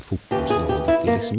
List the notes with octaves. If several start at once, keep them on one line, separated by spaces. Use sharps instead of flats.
D#2 C#3 E3 G4
G#4
G4
E4
A#3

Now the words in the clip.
fotbollslaget. Det är liksom